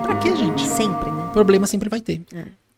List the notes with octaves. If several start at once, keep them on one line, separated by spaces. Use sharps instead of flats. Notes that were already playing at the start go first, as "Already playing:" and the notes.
Already playing: G3 A#3
G#2
G#3
D#4
C#3
A#3